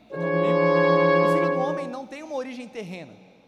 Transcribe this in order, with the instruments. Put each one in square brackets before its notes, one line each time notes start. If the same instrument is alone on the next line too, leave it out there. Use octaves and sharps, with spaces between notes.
[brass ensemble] E3 F3 D4 G#4 C#5